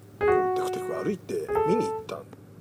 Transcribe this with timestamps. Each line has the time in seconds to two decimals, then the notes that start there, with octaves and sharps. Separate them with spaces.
0.21 G#4
0.28 F#4
1.48 G#4
1.55 A4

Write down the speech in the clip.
こうテクテク歩いて見に行ったん